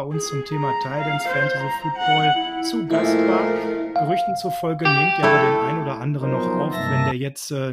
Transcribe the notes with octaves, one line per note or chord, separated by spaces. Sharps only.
G#4
A#5
F5
C5
A#5
F#5
E4
A#2 F3 A3 E4 A#4 D#5 E5
F5
G4
A3 E4 A4
F3 F#3 B3 D#4 A#4 C5
G2 C3 A#3 E5 A5 A#6